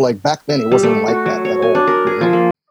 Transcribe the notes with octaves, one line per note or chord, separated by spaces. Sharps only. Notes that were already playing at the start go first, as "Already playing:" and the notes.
E5
G3
A3
F#4
F#3
C#5
G#5
D4
A#4
G#4
F3
A#3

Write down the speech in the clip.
Like back then, it wasn't like that at all, you know?